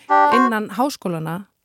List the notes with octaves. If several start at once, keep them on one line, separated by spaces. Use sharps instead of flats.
D4 G4
F#4 C5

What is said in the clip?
innan háskólana,